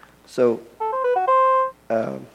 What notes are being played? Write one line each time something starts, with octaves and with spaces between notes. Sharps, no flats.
A4
C5
B4
F#4
C5